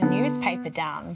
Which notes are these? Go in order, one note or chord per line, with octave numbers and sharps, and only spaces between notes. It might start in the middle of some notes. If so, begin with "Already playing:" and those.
D3 B3